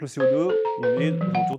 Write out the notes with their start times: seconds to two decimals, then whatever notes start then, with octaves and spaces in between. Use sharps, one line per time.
0.20 C5
0.49 A4
0.65 A#5
0.83 B4
0.97 E3
1.21 F#3
1.35 F#5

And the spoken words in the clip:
le CO2, on est aux alentours